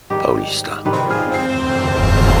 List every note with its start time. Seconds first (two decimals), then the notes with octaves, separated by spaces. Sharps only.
0.10 G#2 D#3 G3 G4
0.85 G#2 D#3 G3 B4
1.10 G#4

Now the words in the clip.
Paulista.